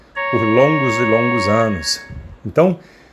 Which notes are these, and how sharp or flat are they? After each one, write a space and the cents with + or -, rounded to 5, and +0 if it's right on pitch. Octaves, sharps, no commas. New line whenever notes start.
C#5 +0 A#5 +0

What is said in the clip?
por longos e longos anos. Então,